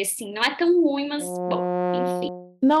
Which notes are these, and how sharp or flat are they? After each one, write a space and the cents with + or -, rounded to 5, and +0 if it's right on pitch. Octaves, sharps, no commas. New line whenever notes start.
F3 +45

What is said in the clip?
assim, não é tão ruim, mas bom, enfim. Não,